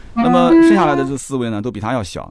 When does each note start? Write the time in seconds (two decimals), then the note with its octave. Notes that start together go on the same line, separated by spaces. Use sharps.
0.17 A#3
0.23 B3
0.49 E4
0.76 F4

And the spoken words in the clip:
那么剩下来的这四位呢，都比他要小。